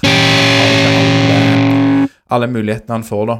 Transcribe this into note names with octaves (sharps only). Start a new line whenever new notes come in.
C#4 G4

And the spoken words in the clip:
Han, han tar ikke alle, alle mulighetene han får, da.